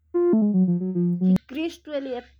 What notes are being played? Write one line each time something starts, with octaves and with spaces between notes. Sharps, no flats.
F4
A3
G#3
F#3
F3
F#3
F3
F#3